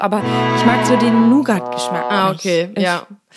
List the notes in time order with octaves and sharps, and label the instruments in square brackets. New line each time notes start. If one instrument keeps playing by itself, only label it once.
[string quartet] B2 A3 E4 [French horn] B3
[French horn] E3
B2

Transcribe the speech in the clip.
Aber ich mag so den Nougat-Geschmack. Ah, okay, Ich, ja.